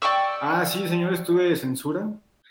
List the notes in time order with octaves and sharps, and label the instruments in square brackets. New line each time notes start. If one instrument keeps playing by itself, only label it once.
[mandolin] D5 G5 C#6 E6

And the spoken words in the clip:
Ah, sí, señores, tuve censura.